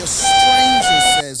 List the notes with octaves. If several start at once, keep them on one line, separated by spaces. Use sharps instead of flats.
G5
F#5